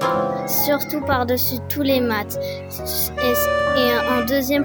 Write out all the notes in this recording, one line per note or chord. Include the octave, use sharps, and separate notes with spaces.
E3 C4 F4
D5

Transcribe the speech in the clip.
Surtout par-dessus tous les maths. Et, et en deuxième